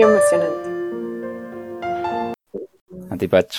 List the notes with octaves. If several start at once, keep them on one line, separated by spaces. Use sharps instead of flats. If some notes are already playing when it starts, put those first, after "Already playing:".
C5 D5
F4
F3
A#3
C5
F4
F3 F5
A5
A#3